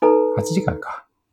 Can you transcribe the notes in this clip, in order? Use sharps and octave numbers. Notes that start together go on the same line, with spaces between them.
D#4 A4 B4 A#5